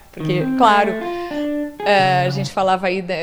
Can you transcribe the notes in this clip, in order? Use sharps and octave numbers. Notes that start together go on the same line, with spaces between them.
D#3
C4
A3
F4
D4
G#4
C#3